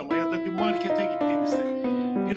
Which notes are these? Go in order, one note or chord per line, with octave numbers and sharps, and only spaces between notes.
E4
F4
D#4
D4
C4
B3
G3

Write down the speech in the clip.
ama ya da bir markete gittiğinizde bir